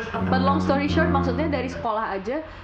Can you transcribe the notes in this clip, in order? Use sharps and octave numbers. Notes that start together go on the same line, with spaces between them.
F#2
F2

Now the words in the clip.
but long story short maksudnya dari sekolah aja